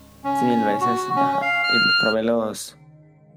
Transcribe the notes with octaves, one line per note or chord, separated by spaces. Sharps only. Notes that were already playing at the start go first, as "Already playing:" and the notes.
C#4
F#4
C#4
F5
F6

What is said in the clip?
sí, mil veces. Ajá. Y probé los.